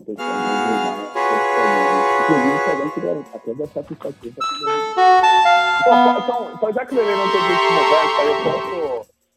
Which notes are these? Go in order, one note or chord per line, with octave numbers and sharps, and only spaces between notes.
B3 F#4 G#4 F5 F6
F4 F#4 G#4 B4 C#5
E6
A4
F#4
A5
F5
B3
G4 A4 E5 A#5 C6 C#6